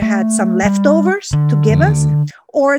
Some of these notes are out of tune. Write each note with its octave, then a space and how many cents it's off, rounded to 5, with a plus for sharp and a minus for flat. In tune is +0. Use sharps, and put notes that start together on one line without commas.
A3 +0
G3 +20
D3 +15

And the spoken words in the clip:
had some leftovers to give mm. us or